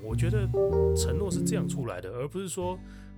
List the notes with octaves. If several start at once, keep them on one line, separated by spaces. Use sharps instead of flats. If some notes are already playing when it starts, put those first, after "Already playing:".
C2 A#2
G4 D5
E2 G4 A#4
C#3 F3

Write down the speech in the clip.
我觉得承诺是这样出来的，而不是说，